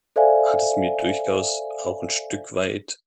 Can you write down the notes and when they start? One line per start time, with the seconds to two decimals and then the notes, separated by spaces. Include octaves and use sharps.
0.16 A4 C5 D5 E5 F5 G#5